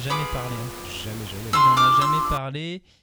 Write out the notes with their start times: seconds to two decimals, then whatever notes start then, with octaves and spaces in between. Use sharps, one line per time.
0.10 B3 F4 G#4 B5 D6
1.53 D4 F4 G#4 C6 E6
1.77 D6 F6
2.01 C6 E6